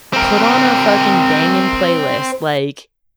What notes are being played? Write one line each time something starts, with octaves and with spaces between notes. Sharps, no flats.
C4 A#4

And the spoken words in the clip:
Put on a fucking banging playlist, like